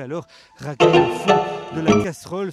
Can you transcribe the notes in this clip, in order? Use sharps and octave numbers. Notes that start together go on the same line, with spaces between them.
F4 A4 B4 C5 D#5 E5
F4 A#4 G5 A5
G#4 D5 E5 F#5 A5
G#2 E5 D6